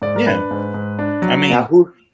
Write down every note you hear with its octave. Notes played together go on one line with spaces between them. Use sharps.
G#2 D5
A#4
D4 B4
G#2
G#2
D4
F#3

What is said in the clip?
yeah. I mean, Now who